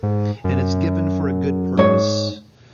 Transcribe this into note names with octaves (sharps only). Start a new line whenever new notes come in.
G#2
F#2
G#2 C#5